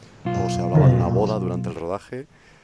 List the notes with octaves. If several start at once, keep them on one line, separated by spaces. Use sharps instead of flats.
B1 F4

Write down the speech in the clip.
o se hablaba de una boda durante el rodaje